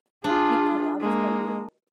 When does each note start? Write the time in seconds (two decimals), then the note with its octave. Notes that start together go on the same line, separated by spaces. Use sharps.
0.24 D4 F4 G#4
1.00 G#3 A#3